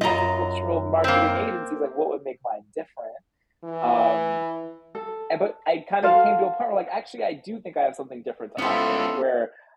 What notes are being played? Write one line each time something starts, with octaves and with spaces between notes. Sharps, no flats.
F#2 F4 D#5 A#5
A#3 C4
E3
A4
F#4 A4 C5 F5
B3 C#4 E4 F4 A4 C5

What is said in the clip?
multicultural marketing agencies. Like, what would make mine different? Um, and, but I kind of came to a point where, like, actually, I do think I have something different to offer. Where